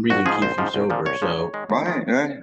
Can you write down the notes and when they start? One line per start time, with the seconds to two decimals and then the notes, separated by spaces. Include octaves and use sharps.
0.10 A#1 F#4
0.26 G#2 F3 G#4
0.42 A#1 C5
0.58 G#2 F3
0.74 C2
0.90 A#2 F3
1.06 C2 C#5
1.22 A#2 F3
1.38 D#2
1.54 D#3 G#3
1.70 D#2
1.86 D#3 G#3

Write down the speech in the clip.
reason keeps them sober. So, right, right.